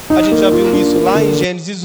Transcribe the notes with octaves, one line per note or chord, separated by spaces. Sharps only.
D#4
A#3
F4
D4
A#3
D3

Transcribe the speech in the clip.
A gente já viu isso lá em Gênesis